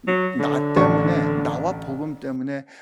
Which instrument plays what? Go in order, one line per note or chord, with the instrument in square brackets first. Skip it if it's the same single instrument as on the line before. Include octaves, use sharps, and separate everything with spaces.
[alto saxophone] F#3
D3
[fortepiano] A1 D4 C#6